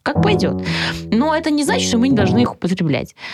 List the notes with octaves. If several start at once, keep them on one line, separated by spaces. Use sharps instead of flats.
E2 G#2
F#2
E2
F#2
C#3
G#2 B2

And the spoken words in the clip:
Как пойдет. Но это не значит, что мы не должны их употреблять.